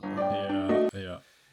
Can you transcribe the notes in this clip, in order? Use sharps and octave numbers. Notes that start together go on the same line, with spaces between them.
G1
D5 G5
D4
A3 F#4 D#5